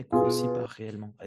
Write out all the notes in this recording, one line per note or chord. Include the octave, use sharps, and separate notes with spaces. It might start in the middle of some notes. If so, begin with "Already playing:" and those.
B2 F4 G#4